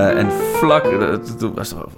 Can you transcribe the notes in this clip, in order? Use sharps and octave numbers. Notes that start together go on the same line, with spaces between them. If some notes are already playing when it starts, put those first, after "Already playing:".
Already playing: A2 E3
F4
G4
A4
A#4
C5
A#2 B4
A4